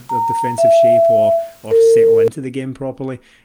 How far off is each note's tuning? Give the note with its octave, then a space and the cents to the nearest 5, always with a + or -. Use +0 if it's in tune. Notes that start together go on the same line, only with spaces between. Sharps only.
A#5 -25
E5 +20
A#4 -40